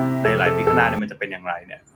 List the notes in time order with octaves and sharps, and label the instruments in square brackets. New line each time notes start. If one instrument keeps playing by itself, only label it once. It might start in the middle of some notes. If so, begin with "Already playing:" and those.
Already playing: [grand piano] C3 E4 G4
F2 A4
A4
F2 A4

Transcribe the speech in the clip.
ในหลายปีข้างหน้าเนี่ยมันจะเป็นอย่างไรเนี่ย